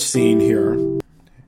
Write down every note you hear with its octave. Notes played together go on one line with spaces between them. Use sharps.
F#3 E4 G4
C#2
C#3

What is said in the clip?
scene here